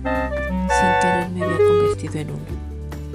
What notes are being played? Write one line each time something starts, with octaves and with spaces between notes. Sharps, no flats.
C4 C#4 C5 D#5 A5
D5
F#3
B4 C#5 F#5 A5
F#4 D#5
G#4